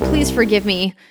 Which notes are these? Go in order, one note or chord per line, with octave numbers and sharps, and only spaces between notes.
C2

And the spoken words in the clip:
Please forgive me,